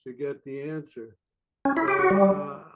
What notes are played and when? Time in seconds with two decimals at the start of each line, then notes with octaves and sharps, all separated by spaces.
1.65 C#4
1.77 E4
1.88 G4
1.99 F#4
2.10 G3